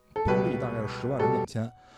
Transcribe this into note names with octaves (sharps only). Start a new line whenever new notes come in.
A4
C#2 B2 G3 B4
B2 G3 A4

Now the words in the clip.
兵力大概是十万零两千。